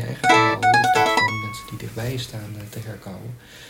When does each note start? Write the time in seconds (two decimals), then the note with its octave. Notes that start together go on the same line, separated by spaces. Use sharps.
0.24 F#5
0.29 E4 A4 D5 E5
0.63 F#5
0.74 G#5
0.84 F#5
0.95 E4 A4 C#5 F#5
1.06 E5
1.17 B5
1.28 C#6